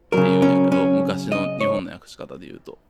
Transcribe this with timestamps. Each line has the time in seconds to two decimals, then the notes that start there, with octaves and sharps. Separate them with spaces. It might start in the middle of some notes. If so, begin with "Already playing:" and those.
0.12 C#3 F#3 A#4
0.42 C#4
0.72 C#4
1.32 D#5
1.61 C#5